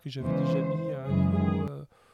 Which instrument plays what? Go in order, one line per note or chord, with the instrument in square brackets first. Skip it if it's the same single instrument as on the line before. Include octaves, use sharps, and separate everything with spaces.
[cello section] E2 C#3 E3 G#3 C5
F#2 C#3 E3 G#3 G#4
G#4